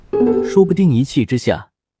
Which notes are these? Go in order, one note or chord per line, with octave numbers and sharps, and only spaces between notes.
G#4
B3
A4
G4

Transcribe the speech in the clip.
说不定一气之下，